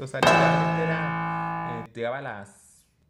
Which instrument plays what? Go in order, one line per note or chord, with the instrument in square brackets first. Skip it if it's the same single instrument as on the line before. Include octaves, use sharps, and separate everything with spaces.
[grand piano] A1 [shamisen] C5 E5